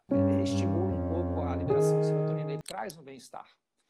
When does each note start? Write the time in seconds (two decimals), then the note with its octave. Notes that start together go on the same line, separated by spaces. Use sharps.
0.11 G2 C#4
0.51 G2
0.91 F2
1.70 D#3 G#4